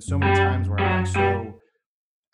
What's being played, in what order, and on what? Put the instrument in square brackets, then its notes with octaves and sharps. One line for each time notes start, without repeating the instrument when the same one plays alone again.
[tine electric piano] F#2
[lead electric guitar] G3
G3
F#3
G3